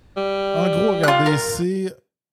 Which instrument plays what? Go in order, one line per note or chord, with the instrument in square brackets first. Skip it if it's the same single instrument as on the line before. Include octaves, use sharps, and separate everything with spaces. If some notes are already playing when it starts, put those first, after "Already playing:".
[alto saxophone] G3
[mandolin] F4 F#6
A#4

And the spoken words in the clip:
En gros, regardez, c'est